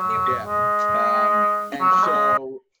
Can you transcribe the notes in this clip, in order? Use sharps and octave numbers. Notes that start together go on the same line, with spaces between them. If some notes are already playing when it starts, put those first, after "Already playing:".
Already playing: F#3
G#3
F#3
F#3
G#3